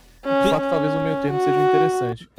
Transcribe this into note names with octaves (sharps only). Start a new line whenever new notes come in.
C#4
C#4
F#4